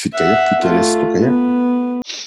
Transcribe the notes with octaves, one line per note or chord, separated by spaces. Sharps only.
E5 F#5
A3 F4
B3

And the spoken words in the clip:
fais de kayak, plus tu es à l'aise sur ton kayak.